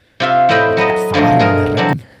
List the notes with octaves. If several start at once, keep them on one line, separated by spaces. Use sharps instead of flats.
C3 F4 E5
A2 C4 E4 D#5 G5 B5
F#3 B3 B4 D#5
D3 F3 F#3 G#3 A3
B2 G#4 A#4
E3 F#3 C4 D4